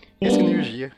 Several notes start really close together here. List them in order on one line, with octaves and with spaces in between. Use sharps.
G3 A#3 B3 D4